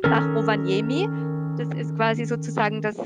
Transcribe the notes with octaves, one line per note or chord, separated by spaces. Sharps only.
D#3 C#4 A4 A#4